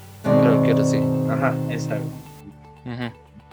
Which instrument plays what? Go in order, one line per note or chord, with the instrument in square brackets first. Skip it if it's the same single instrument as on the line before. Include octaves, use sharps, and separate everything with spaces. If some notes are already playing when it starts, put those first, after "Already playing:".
[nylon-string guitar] B2 D#3 G#3 C4 D5